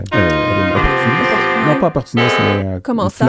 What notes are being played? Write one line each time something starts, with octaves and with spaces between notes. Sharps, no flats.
D#4 F4
F3 B3 C4 G4
F#2 G#3 B3 C4 A4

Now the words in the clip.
Euh, opportuniste. Non, pas opportuniste, mais commensale.